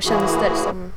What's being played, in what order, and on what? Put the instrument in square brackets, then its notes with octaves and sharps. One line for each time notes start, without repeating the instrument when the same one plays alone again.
[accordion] A2 E3 A#3 E4 F#4 G#4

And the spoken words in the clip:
tjänster som